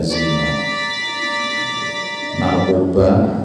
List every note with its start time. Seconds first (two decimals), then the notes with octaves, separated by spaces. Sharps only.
0.12 D5 A#5 D6 A6 B6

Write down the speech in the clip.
zina. Narkoba